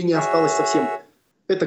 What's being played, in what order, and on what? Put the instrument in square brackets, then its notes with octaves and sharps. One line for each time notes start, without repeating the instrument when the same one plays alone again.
[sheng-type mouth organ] F#4 G#4 C#5 E5